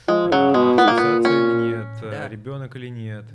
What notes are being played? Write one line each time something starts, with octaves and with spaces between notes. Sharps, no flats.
F3 G#3
C#3 F#3
B2 G#3
A#2 B3
G#2 A#3
A#2
B3
C#4